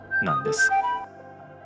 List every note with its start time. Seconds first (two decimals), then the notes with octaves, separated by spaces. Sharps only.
0.11 G6
0.27 D#6
0.45 A4
0.58 G6
0.70 G5
0.83 B5